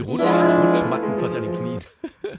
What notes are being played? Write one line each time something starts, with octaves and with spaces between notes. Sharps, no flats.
F3 G#3 D4 E4
F4
E4
B3
A3
G#3
F3
F3
F3